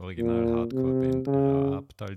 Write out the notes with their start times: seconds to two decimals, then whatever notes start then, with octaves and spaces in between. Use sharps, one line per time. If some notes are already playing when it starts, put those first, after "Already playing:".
0.18 A#2
0.73 C3
1.27 C#3